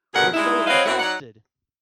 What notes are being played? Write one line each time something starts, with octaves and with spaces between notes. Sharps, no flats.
D2 G2 B2 G#4 A#4 F#5
G3 G#3 D#4 E4
F#3 C4 B4 C#5 D#5 F5
F#2 C4 E4 F#4 E5 F#5
F#3 D#4 D5 F#5